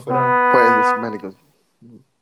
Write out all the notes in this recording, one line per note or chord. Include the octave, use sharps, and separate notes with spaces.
B3